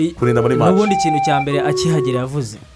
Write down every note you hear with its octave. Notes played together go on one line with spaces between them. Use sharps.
A4
G5
F#4